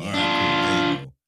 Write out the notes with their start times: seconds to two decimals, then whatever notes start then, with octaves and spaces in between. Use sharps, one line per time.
0.14 D4 F4